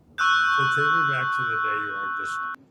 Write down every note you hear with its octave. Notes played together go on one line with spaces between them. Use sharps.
C#6 E6 F#6 G6